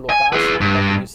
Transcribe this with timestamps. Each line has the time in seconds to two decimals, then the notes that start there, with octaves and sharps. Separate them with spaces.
0.10 G#5
0.33 G#4 B4
0.61 G2